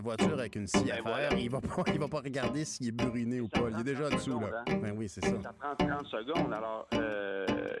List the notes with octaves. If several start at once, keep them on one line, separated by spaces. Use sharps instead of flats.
A#1 G#2 G3 D4 F4
A#1 G#2 G3 D4 F4
F2 D#3 G3 A#3
F2 D#3 G3 A#3
A#2 G#3 D#4
A#2 G#3 D#4
F2 D#3 G#3 C4 D#4
F2 D#3 G#3 C4 D#4
D#2 D#3 G3
D#2 D#3 G3
F2 D3 F3
F2 D3 F3
A#2 G#3 D4
A#2 G#3 D4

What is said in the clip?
voiture avec une scie à Ben faire, il va pas, il va pas regarder s'il est buriné ou pas. Il est déjà 30 dessous, secondes, là. hein. Ben oui, c'est ça. Ça prend 30 secondes. Alors, euh,